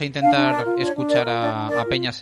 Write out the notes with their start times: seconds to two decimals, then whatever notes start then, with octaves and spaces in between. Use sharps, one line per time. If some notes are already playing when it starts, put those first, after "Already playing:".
0.21 D4 F5
0.35 D4
0.50 A#4 D5
0.65 F4
0.80 D4 C#5
0.95 D4
1.10 A#4 D5
1.24 F4
1.40 D4 D5
1.54 D4
1.69 A#4 D5
1.85 F4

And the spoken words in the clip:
a intentar escuchar a, a Peñas